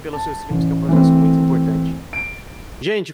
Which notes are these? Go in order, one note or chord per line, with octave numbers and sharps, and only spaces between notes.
A5
A1
E3 A3 C4
D7